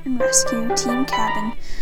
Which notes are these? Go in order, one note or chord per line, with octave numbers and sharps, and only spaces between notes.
C5
D5
G4
D5
B5
A#5